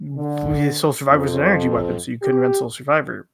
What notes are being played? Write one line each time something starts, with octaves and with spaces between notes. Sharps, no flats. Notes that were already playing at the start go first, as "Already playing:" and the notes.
D3
F2
G4